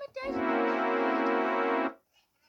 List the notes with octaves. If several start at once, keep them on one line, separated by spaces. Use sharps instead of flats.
A#3 C4 C#4 E4 F#4